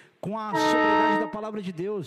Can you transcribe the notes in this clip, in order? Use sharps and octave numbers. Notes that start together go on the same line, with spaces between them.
D#4 A4 A#5